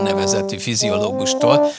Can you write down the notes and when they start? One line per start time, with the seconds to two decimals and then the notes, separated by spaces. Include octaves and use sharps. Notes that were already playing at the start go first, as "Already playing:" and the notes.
Already playing: G3
0.81 G#3
1.10 C4
1.40 D4